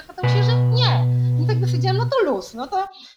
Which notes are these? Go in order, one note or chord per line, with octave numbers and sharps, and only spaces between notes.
B2 B4 G#5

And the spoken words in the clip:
Okazało się, że nie. Więc jakby stwierdziłam, no to luz, no to,